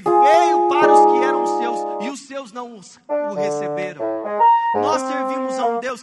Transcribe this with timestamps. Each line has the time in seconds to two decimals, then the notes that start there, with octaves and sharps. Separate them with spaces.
0.06 F4 G#4
0.81 G#3 D#4 G#4 D5
3.09 D4
3.35 D3
4.00 A2
4.24 G#3
4.40 A#5
4.74 G#2
4.93 C4
5.61 A#3